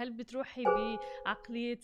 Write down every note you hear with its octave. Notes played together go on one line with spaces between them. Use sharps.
G#4 B4 C5 G#5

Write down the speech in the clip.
هل بتروحي بعقلية